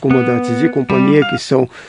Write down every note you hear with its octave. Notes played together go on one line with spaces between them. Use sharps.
B3
G3
F5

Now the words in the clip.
comandantes de companhia, que são